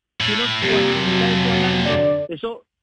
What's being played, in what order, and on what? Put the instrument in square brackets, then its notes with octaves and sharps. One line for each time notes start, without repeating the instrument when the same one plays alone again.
[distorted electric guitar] A2
[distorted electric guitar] F2 C3 [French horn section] G3 A#3 G4
[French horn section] F#3
D3 D5